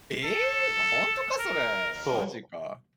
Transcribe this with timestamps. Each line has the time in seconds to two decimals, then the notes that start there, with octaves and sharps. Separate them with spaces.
0.25 A4
1.39 A#4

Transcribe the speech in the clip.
えー、本当かそれ？そうマジか。